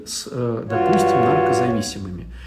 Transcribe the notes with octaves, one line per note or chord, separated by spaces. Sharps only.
G2 F4 F#4 C#5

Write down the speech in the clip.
с, э, допустим, наркозависимыми.